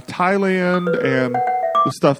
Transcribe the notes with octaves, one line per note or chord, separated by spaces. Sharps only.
D#6
B4
A#4
F#5
F#5
E5
D6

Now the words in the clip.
Thailand and the stuff